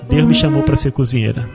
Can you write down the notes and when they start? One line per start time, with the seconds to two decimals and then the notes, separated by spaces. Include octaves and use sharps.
0.09 B3
0.19 A#3
0.29 D#4